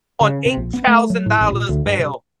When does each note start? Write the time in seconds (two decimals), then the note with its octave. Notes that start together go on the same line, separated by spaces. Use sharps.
0.21 C#3
0.46 C3
0.57 A#1
0.73 B3
0.87 A3
1.10 F#3
1.26 A2
1.41 A1
1.53 A#2
1.69 D2
1.86 G2
1.99 C3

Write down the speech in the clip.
on $8,000 bail